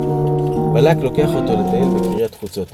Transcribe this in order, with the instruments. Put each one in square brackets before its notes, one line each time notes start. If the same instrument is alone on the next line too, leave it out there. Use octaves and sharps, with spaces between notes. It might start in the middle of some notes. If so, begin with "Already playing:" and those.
Already playing: [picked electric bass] D3 [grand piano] A#3 D#4 F#4
[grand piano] A#4
A#4
F#4
[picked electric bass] D#3 [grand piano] A#3
[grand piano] A#4
D#4
D#4
[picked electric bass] E3 [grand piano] F4
[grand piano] C4
[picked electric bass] F#3 [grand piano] C4
[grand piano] A#4
[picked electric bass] F#3 [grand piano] F4
[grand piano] A#4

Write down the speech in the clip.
בלק לוקח אותו לטייל בקריית חוצות.